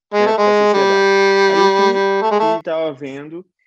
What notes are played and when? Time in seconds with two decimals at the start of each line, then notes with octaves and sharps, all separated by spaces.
0.13 G#3
0.26 A3
0.38 G#3
0.73 G3
1.92 G3
2.21 A3
2.31 G#3
2.39 A3